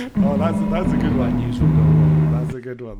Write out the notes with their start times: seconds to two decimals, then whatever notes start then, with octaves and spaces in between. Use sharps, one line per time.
0.17 F#3 G#3
0.84 D#1 B3
1.60 D#2 D#3 D4